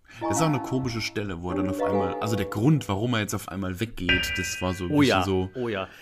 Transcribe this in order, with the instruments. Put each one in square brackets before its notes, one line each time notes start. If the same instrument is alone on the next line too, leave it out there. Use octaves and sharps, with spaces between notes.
[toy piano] E4 D#5 G#5 A#5 C#6
C#4 F5 A5 E6
D4 D#4 G4 C#5
B4 D#5 F5 A#5 C#6
G4 A4 B4 F5 G#5
[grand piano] G6 B6 D7 D#7 F7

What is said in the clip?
Das ist auch eine komische Stelle, wo er dann auf einmal, also der Grund, warum er jetzt auf einmal weggeht, das war so ein Oh bisschen ja, so. oh ja.